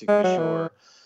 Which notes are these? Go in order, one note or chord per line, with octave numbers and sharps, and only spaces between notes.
G#3
F#3
E3